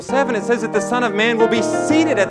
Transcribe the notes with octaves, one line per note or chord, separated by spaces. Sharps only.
G3 A#4
D#3
A#3
D#3
G3 D5
D#3
A#3
D#3
A3 F4
A#2 D#4
C4 F4
A#2
A3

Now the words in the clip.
7, it says that the Son of Man will be seated at